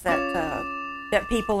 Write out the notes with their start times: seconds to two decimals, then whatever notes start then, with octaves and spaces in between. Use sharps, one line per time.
0.08 C#4 F4 C#5 D6 A6 E7